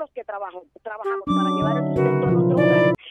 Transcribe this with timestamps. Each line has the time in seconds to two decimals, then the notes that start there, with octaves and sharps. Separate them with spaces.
1.04 G4
1.27 F#3 C#4 D4 D6
1.62 D3 D#4 E5
1.96 C#3 F#4 A#4 B4
2.26 B2 F3 F4
2.57 D#4 E4 D5